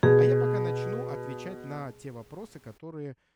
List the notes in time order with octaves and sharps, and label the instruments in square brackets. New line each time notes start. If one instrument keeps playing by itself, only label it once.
[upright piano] B2 [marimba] G#4